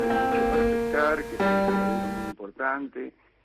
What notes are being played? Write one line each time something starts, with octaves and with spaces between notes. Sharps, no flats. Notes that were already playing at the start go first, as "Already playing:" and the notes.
Already playing: A#3 C4
C4
A#3
A#3
G3
G3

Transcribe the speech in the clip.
hay mucho para pescar, que es un caladero muy importante.